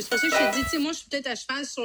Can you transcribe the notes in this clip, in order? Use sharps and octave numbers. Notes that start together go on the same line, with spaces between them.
F#5
G4 B4 D#5 E5
E5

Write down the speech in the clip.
C'est pour ça que je t'ai dit, tu moi, je suis peut-être à cheval sur